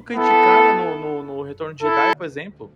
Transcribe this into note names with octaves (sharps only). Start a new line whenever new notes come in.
B3 E4 A4
E4 A4